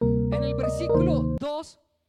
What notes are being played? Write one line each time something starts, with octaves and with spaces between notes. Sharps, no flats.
D2 C3 G3 A#3 A#4
D5
D#5
A#4
D2 C3 D#3 A#3 D#4 C5